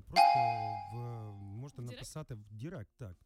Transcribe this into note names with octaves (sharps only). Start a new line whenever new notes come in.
F5 G5 G#5